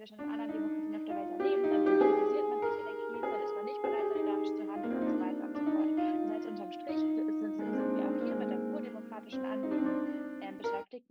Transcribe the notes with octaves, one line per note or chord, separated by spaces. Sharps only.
D4
D#4
F4
G4
D#4
F4
G4
G#4
A#4
A#4
G#4
G#4
G4
D#4
F4
A#3
C4
D#4
D4
D4
D#4
F4
D#4
G#3
A#3
C4
D4
D4
C4
A#3
G#3
A#3
C4
D#4
D4
C4
D4
A#4